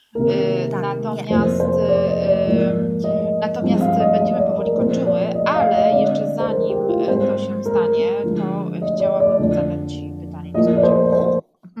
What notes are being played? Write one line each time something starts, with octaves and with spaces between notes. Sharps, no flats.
C3 D#3 A#3 A#4
F2 C3 F3 A#3 C5
C5
D5
D#5
D5
G#2 F3 A#3
D#5
G2 F3 G#3 C4
F5
D#5
D#5
D5
A#4
A#2 F3 C4 C5
D5
D#5
F5
D#5
D3 G#3 C4 D5
C5
A#4
G4
F4
G#2 G3 C4 C5
A#4
D3 F3 G#3
D#5
D5
D5
F2 D3 F3
A#2 F3 A#3 D#5
D5
C5
C5